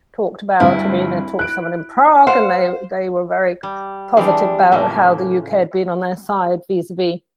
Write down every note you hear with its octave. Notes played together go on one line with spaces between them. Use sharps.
D2 G2 C4 E4
F#6 D7
C5 F5 F#5
G3
E3 G3 C4 D4 G4 G#4
A2 C#3 F3 A3 A#3 F4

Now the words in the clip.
talked about, I mean, I talked to someone in Prague, and they, they were very positive about how the UK had been on their side vis a vis